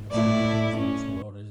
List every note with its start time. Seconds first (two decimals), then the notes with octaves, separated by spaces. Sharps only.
0.12 A2 E4 D5
0.76 C#4